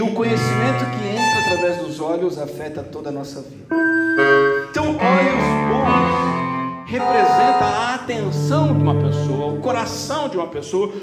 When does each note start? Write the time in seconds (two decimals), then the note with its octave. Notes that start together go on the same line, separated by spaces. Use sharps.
0.21 B2
1.16 A5
3.71 E4 G6
4.18 C#3
5.00 F#3 G3
5.33 D2
5.81 F2 B3
6.26 C3
6.99 B3 C4 G#4 A#5 F6
8.01 G#1 D3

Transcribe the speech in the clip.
o conhecimento que entra através dos olhos afeta toda a nossa vida. Então, olhos bons representa a atenção de uma pessoa, o coração de uma pessoa,